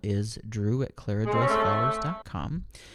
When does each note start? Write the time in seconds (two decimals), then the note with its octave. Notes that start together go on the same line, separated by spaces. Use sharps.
1.24 G#3
1.32 C4
1.40 C#4
1.49 A3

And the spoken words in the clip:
is drew at clarajoyceflowers.com.